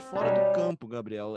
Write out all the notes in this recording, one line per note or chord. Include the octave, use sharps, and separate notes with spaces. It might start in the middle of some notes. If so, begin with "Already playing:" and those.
Already playing: C4
D4
B2 G3 C#4 D#4